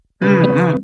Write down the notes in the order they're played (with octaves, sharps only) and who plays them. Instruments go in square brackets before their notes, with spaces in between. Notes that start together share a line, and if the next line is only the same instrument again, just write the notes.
[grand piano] C#3 B4